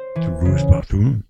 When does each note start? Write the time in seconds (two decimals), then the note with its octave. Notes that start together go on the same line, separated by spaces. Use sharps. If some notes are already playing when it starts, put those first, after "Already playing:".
Already playing: C5
0.15 E3
0.45 C#3